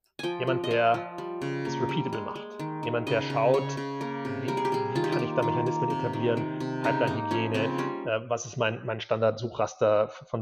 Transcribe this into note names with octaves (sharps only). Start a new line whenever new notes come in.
F3 G5 G#5
F3
D#5
F3 F5
F3
G3
C#3
A#3
G3
G#3
G#3
D#3
D#3
C#3 D#5
C#3
C#3 C#5
C#3
A#3 A#4
C3
G3 A#4
G#4
G4
G3 G#4
D#3 F4
G4
F4
A#3
D#3
A#3
C3
D#3
D#3
C3
C#3 D#4
A#3 D#4
F3 C#4
C#3 C4
G3 C#4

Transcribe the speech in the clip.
jemand, der es repeatable macht. Jemand, der schaut, wie, wie kann ich da Mechanismen etablieren, Pipeline-Hygiene, äh, was ist mein, mein Standard-Suchraster von